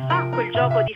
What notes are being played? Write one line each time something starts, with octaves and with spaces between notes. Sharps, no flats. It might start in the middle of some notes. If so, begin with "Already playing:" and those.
Already playing: C3
F3 A#4
F3 A#4
C3 E5
E5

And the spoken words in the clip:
fa quel gioco di